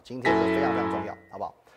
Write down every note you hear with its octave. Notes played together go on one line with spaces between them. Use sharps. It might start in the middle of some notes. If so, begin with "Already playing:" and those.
F#2 E4 A4 G#5 A#6 B6